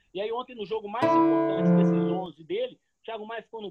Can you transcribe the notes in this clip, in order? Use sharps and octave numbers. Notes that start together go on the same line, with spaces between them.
D3 E4
F3